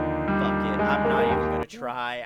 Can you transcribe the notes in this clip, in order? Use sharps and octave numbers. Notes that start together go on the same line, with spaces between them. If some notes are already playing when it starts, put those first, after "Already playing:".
Already playing: D#2 D3 F3 D4 D#4
G3
G#3
A#3
G#3
A#3
D#2 D#3 G4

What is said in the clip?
fuck it. I'm not even gonna try.